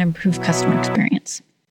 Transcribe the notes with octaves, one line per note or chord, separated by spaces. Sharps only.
B2 F#3 B3 E4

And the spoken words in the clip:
improve customer experience,